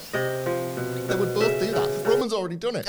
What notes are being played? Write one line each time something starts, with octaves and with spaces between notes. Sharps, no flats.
C3 D#5
F3
B2
B2
C#3 E5
C#3
C#3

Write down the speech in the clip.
They would both do that. Roman's already done it.